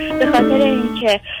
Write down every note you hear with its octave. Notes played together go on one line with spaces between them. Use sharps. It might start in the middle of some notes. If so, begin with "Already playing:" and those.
Already playing: D#4
D#4
D4
A3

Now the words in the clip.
به خاطر اینکه